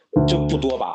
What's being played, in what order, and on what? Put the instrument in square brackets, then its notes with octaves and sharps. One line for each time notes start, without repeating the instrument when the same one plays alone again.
[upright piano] D2